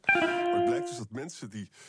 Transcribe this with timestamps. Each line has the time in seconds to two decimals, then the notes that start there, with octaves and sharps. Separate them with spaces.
0.09 G5
0.15 F4
0.22 E4
0.28 F4